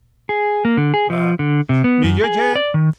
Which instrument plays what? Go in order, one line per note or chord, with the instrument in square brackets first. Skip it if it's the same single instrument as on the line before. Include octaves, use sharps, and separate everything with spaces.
[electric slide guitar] G#4
A#3
D3
G#4
F3
D3
C3
B3
F#2
G#4
D5
D#3